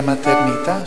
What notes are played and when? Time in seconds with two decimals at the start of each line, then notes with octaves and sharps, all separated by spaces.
0.25 D4 F#5
0.47 A4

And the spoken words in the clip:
maternità